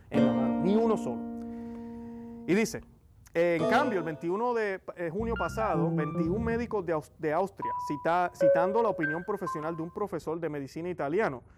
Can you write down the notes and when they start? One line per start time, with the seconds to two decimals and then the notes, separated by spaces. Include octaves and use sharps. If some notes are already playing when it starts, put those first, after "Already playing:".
0.14 A#3 D4 C5
3.59 B2 G#4 A4 E5
3.81 C5 A#5
5.20 B1
5.36 F6
5.49 C2
5.61 G5
5.74 E3
6.00 D6
6.15 F3
6.26 C2
6.40 D#2
7.62 B5
8.41 C#5
9.03 G6
9.47 C6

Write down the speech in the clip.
en la mano. Ni uno solo. Y dice, en cambio, el 21 de eh, junio pasado, 21 médicos de, Austria, citando la opinión profesional de un profesor de medicina italiano,